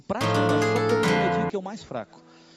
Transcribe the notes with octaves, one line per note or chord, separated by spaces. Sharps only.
A2 F3 D#4
D4
D4
G#4
A4
A#4
F2 D3 F3 B4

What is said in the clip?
praticamente nada, só tomo um remedinho que é o mais fraco.